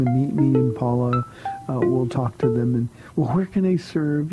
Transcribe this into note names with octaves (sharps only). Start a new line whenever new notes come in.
F5
D#4
A4
E6
G5
F4
A4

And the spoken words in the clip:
to meet me and Paula. Uh, we'll talk to them and, well, where can I serve?